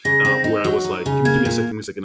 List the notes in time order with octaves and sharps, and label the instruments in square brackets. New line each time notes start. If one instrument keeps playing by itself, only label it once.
[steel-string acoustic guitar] C#3 [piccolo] A#6
[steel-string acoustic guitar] C4
D#4
F#3
D#4
C#3
[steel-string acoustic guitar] A#3 [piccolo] G#6
[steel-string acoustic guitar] A#2